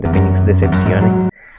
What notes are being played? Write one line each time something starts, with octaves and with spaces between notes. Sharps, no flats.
E2
F#2
E2
F#2
G#2
F#3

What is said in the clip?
de Phoenix decepcione.